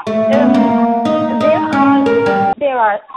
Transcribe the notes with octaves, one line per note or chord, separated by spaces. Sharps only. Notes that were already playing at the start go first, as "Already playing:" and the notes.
A3
B3
A#3
D#4
D#4
C#4
A#4
G3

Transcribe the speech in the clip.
Um, there are there are